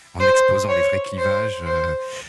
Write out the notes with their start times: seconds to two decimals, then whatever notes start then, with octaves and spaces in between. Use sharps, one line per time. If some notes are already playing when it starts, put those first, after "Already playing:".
0.20 C5
0.68 C#5
1.18 C5
1.66 C5